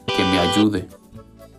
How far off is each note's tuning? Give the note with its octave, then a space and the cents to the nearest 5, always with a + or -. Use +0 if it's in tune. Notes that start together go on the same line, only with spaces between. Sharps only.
G4 +0 B4 +0